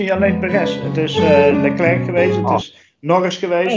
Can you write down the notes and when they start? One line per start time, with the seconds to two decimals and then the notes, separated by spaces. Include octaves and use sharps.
0.16 F2 F3 G#3 B3
0.49 F2 C#3 G#3 D4 B4
0.82 C#3 F#3 C#4
1.16 F#2 F3 G#3 A4
1.49 C#3 G#3 D4
1.83 B2 F#3 C#4
2.16 G#2 F#3 C#4 G#4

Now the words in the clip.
niet alleen Perez. Het is eh, Leclerc geweest, het Oh. is Norris geweest.